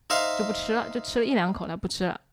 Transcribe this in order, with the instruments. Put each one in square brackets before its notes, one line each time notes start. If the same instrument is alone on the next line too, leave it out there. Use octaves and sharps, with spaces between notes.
[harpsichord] D#4 C5 E5 F5